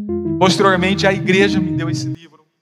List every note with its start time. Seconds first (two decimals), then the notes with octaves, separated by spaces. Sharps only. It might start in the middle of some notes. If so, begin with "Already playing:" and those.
Already playing: G#3
0.08 F2 F4
0.25 D#3 E4
0.41 C3
0.58 G#3
0.75 F2
0.91 D#3
1.08 C3
1.24 G#3
1.41 F2 D#4
1.57 D#3
1.74 C3
1.90 A2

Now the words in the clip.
E posteriormente a igreja me deu esse livro